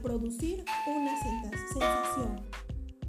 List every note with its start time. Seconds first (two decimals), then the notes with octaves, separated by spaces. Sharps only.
0.67 A5
1.52 F#4
1.81 F4 D#5 F#5 D6